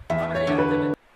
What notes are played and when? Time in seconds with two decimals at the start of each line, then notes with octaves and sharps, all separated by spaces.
0.10 E2 E5
0.35 C#5
0.47 D3
0.58 B4